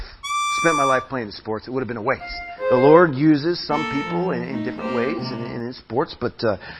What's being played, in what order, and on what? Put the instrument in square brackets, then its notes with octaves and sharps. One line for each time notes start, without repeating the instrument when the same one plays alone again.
[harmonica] D6
[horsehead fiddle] F5
G#4 C5
[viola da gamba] A#3 A4 A#4
F3
A3 D#4
A#3 G4 C5
C3 G#3 A#3